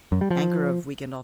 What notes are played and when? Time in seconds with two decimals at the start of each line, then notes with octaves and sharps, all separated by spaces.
0.12 F#2
0.21 G3
0.30 F3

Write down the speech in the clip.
anchor of Weekend All